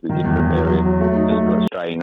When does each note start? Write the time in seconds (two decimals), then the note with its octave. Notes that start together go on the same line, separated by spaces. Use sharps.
0.09 D#3
0.24 E2
0.39 E2
0.55 F#3
0.70 F#3
0.85 F#3
1.00 A3
1.15 D#4
1.31 A3
1.47 F#3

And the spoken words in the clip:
we did for a period does put strain